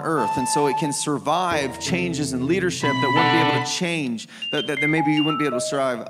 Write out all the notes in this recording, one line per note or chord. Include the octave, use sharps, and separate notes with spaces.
A5
E2 A#4 A#5
E2 C3 A4
B1 C3 B5
A4 F#5
F7
G7
C7
G#5
F7
E6
D#5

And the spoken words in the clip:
earth. And so it can survive changes in leadership that wouldn't be able to change, that, that, that maybe you wouldn't be able to survive